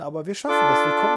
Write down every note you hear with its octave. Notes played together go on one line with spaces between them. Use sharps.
D4 F4 A4 D6